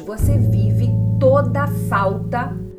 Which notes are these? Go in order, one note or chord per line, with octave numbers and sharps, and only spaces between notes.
A1 F#2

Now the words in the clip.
Você vive toda a falta